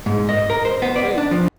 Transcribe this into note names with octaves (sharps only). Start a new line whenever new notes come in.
G#2
D#5
A#4
C5
B3
D5
D4
F3